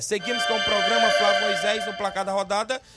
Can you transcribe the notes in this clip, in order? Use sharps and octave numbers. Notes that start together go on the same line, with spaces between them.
D5 F5 G6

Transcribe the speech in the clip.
Seguimos com o programa Flávio Moisés no placar da rodada.